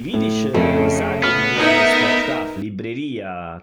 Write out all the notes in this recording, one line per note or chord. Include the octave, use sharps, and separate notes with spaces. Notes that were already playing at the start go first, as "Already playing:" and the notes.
A2
F2 C#3 A3
B3 F6
D#4 A#4 B4 E5 G#6